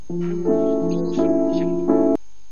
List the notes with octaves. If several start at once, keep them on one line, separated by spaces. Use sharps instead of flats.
F3
A3 C#4 E4 A4
F3
A3 C#4 E4 A4
F3
A3 C#4 E4 A4